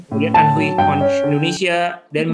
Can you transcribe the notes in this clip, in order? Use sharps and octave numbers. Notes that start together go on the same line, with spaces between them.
A2
A2 A5
F#3
G2 G5
C#4
D3